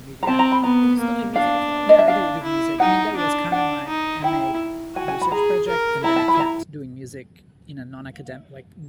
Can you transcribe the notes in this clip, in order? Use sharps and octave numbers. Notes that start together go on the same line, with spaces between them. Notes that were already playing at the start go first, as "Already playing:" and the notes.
A#5
C4 A5
A#5
B5
B3 A#5
A#3
D4 F5
D#5
E5
D4 F5
E4
D#4 F#5
D4
D4 F#5
D#4
E4 G5
F#4 G#5
G#5
B5
G#4 A#5
A#4
E4 A#5
A5
B5
A#5